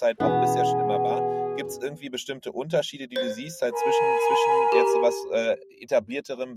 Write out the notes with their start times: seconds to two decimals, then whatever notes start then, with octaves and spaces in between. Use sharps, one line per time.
0.20 B2 E3 B3 C#4 G#4 F#5
3.16 C5
3.72 A#4 G#5 A#5 B5
4.72 G4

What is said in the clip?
halt auch bisher schon immer war. Gibt es irgendwie bestimmte Unterschiede, die du siehst, halt zwischen, zwischen jetzt sowas äh, etablierterem